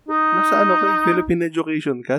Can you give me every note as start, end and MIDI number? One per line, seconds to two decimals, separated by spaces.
0.09 1.24 63